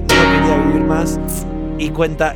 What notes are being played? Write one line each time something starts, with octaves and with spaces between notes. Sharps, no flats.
D#3 F#3 C#4